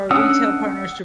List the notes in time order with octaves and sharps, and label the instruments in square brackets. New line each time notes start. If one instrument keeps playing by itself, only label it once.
[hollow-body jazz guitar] C#4 D4 [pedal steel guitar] F#5 D#6 E6